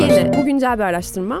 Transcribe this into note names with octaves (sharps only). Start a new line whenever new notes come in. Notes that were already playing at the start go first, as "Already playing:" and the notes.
Already playing: E2 B2 G3
D5
F5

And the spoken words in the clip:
araştırma. Bu güncel bir araştırma.